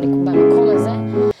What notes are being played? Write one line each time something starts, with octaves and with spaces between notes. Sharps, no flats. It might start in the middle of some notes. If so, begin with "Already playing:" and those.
Already playing: C#3
G#3 B3 E4
A2
G#3 B3